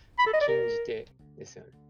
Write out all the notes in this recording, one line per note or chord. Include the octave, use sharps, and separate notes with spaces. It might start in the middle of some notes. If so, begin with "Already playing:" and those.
B5
A4
D#5
D5
A#4